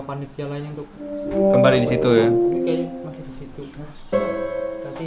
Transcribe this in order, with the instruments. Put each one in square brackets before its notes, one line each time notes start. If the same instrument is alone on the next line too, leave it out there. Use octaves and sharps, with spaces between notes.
[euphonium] D4
G3
D#2
F4
C4
[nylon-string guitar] E4 C5 C#5